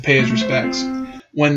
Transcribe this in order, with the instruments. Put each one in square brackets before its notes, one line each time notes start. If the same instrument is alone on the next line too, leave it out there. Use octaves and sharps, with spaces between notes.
[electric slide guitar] A3
A3
C5
F4
C4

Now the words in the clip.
pay his respects. When